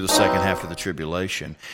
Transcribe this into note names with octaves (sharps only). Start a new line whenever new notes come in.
F#3 A3 B3 C4 D#4